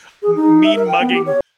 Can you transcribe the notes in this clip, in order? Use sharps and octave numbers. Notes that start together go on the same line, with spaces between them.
G#4
D#4
E5
A#4
G5
B3
G4
C#5